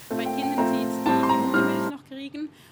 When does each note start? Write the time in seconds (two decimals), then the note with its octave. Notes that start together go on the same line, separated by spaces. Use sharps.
0.10 A#2 A3 C4
0.26 G5
0.42 G5
0.58 A#2 A3 C4 A#5
1.06 A2 G3 C4 A5
1.23 C6
1.29 A#5
1.53 A2 G3 C4 F6